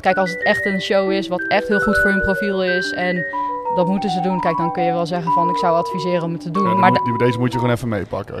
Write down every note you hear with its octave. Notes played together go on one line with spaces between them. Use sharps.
D4 F#6
B4 B6
G4 A#6
A#6
D5
B6
G4
C#5
E4
E4
G4 G6
B4
G4 F#6
E6
D5
F#6
F#4
A#4
C#5
F#4
G4 G6
D4
G4 B6
C#5 A#6
D4 B5
B4
B4 A#5
D4
F#4 G5
F#5
D4 G5
D4 A#5
B5
D4 C#6
B5
B4 G5
D4 F#5
D4
G4
D4 B5
A#4
A#4
A#4
F#4
F#4
D4
D4
A#4 C#6
B5
C#5
B5
F#4
F#4
B4
E4
E4 A#5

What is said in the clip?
Kijk, als het echt een show is, wat echt heel goed voor hun profiel is. En dat moeten ze doen. Kijk, dan kun je wel zeggen van ik zou adviseren om het te doen. Ja, maar moet, deze moet je gewoon even meepakken.